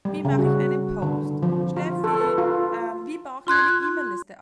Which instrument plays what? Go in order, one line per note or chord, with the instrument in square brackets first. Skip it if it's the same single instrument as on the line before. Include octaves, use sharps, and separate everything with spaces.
[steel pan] G3
C#3
F#4
D3
F3
F4
A4
B4
F4
[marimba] F4 C6 F#6 G#6